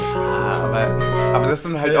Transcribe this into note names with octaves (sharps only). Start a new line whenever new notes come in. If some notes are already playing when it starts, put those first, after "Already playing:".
Already playing: B1 G#4
F#3
B4
B1
B2 C#5
D#5
B1
D#5
F#3
E5